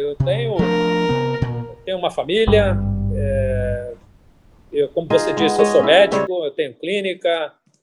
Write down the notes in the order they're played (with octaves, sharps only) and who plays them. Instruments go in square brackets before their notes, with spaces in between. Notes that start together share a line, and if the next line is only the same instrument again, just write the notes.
[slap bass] C3
[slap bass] F3 A3 D4 [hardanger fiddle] A#4
[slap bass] C3 B3
A#2
[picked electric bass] G#1 G2 G3
[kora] D#4 F4 G#4 D#5
G#3 B3
G#3 C#5 D#5
C#4 E4
C#3 G3 C4 C#5